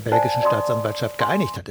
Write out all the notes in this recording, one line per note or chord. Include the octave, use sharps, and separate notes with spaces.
C5 D5 F#5 G#5 A5
D5 D#5 C6 D#6
G#5 C6